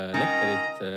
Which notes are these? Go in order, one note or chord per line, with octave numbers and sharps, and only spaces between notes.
D#3 C#4 D#5 A#5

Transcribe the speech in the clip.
Lecterit,